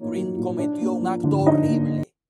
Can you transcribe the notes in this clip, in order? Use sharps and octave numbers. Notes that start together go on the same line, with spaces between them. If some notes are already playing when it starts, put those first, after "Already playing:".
Already playing: A#2 A#3 D#4 C#5
F#3
A#2
D4
A#3
F3
D3
D4 D#4 D#5
A#3